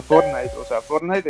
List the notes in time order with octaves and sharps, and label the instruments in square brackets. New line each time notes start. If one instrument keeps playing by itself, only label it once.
[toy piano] C#5 G5